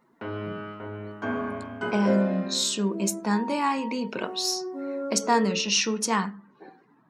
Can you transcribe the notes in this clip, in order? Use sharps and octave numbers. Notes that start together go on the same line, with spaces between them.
G#2
G#2
A1 E2 G#3 C#6 G6
A#2 F#3 G#4 B5 F#6
G3 C4 F4 C5 D#5
E4
A#5
F#4
C#4
A4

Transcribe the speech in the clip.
En su estante hay libros. Estante es su ya.